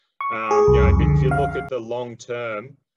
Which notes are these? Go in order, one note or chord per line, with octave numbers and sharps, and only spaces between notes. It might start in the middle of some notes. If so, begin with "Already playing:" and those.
C#6
G#4
C2
F2
D3
F5